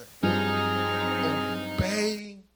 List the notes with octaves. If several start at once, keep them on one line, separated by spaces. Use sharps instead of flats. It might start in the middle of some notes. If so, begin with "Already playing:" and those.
G2 F3 F#3 C4 D#4 G#4 D#5 F6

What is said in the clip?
say? Obey